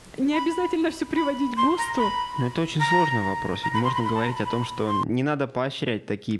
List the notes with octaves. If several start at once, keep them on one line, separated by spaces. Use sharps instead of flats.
B5
B5
C6
A#5
B5
A#5
A#5
B5
C6
B5
B5
A5
A#5
B5
B5
C6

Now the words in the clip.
не обязательно все приводить к ГОСТу. Но это очень сложный вопрос, ведь можно говорить о том, что не надо поощрять такие